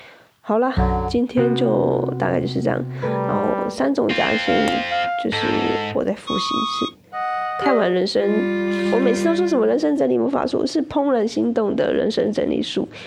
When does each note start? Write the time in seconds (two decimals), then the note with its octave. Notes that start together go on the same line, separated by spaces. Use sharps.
0.77 B1 F#2 D3 F#3
1.37 C3 B3 F#4
3.02 G3 A3 A#4 B4
4.10 C4 F4
4.48 F5
4.91 F5
5.33 G#2 A4
6.27 C#6 D#6
7.14 D#5 F#5
7.62 G4 D5
8.19 G3 F4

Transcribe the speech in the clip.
好了，今天就大概就是这样。然后三种夹心，就是我再复习一次，看完人生。我每次都说什么人生整理魔法术是怦然心动的人生整理术，